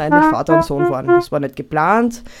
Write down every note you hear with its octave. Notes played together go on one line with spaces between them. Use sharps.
D4
D#4
E4
F4
F4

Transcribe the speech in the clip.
eigentlich Vater und Sohn waren. Das war nicht geplant,